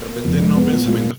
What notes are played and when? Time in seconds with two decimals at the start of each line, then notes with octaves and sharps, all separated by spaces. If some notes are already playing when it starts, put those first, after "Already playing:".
0.09 A#3
0.25 F1
0.40 G#3
0.56 B3
0.72 A#2
0.88 A#2